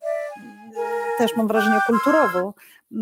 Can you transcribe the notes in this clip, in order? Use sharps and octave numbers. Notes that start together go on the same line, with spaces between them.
D5 E5
G#5
A#4 G#5
G5 D6 F#6 G6
C6 E6 F6 G#6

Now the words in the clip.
Też mam wrażenie kulturowo.